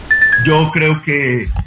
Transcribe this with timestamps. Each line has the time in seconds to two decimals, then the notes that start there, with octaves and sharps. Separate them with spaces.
0.11 A6
0.22 A6
0.33 G#6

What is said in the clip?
Yo creo que